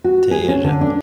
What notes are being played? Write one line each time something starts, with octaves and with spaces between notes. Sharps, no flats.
F#4
G#4
C#4
D3
D4